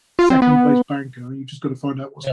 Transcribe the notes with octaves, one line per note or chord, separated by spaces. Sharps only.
F4
C4
B3